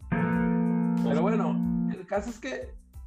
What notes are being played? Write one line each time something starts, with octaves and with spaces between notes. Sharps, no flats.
F3 A#3 D#4 F4 A4 B4